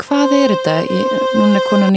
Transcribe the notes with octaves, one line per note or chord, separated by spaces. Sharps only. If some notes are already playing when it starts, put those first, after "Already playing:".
C5
C5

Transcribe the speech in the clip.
hvað er þetta? Núna er konan